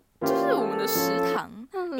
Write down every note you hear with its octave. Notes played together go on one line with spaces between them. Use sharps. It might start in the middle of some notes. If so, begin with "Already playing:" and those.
E3 A#3 C#4 F4 G4 A#4
A4
F3 C#4 F4 C#5